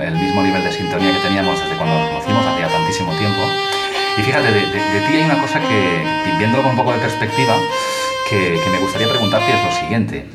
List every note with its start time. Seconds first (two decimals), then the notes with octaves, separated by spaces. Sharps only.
0.15 G#4
0.99 G4
1.41 G4
1.84 A#3
2.26 C4
2.67 A#4
3.10 G4
3.93 G4
4.35 G4
4.77 D#4
5.61 C4
6.03 D#4
6.87 D#4
7.29 A#4
7.71 C5
8.54 C5
8.96 D5
9.38 F4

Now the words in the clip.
el mismo nivel de sintonía que teníamos desde cuando nos conocimos, hacía tantísimo tiempo. Y fíjate, de, ti hay una cosa que, viéndolo con un poco de perspectiva, que, me gustaría preguntarte es lo siguiente.